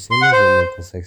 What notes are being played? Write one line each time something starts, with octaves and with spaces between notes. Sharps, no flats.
C6
F#5
C5